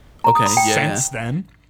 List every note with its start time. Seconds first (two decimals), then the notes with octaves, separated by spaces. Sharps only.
0.24 A#5
0.35 D#6
0.46 B5
0.57 G5